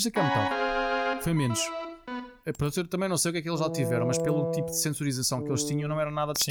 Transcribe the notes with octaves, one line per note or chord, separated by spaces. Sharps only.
C#4 F#5 G#5 A#5 B5
C4 G#4 F5
B5
E4
B3
E3
D3